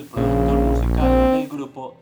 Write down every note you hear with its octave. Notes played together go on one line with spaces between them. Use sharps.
A#1 C#3
C4